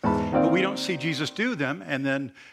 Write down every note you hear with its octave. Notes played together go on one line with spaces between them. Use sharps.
E2 G#2 A5 B5
D#3 A#3 C4 D5 F5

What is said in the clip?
but we don't see Jesus do them, and then